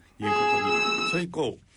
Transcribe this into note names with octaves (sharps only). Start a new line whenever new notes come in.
G#4 E6
E6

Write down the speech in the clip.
ということにそれ以降